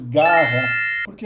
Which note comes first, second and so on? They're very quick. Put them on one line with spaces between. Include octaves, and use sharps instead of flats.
E7 A6 F6 A#6 C7